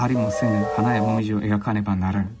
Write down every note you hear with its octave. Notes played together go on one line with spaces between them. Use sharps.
B4 D#5
C5 D5 G5 C#6 A#6
A4 A#4 F#5 E6
F#5
C#5 D#5 A#5 C6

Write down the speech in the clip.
ありもせぬ花やもみじを描かねばならぬ。